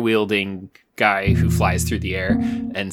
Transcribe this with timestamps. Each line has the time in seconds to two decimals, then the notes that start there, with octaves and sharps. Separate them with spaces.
1.27 E2 A#2
2.30 A#3 C4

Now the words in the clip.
wielding guy who flies through the air. And